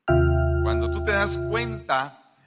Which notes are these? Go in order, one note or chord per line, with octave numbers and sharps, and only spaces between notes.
D#2 C3 F4 E5 G5 F6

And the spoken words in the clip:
Cuando tú te das cuenta